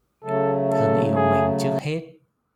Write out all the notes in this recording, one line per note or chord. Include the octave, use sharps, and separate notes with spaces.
C#3 F#3 A3 A4
A4
G#4